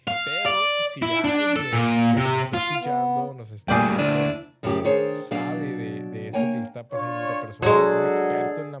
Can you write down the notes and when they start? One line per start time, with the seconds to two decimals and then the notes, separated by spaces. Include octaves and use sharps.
0.08 F5
0.46 D5
1.03 E4
1.25 D4
1.56 A4
1.73 A#2
2.17 C3
2.54 F4
2.79 B3
3.68 G1 A#2 G3 A3 G#4 D5 G5
3.99 D2 D4 E4 D#7
4.63 F#2 C#3 F3 A3 E4 G4
4.84 D#3 D4 G#4 C5 C#5
5.31 B2 F#3 D4 F5
6.33 A#3 C#5 G5 G#5
6.92 D4 F4 C#5
7.62 F#3 G#3 D4 G#4 A4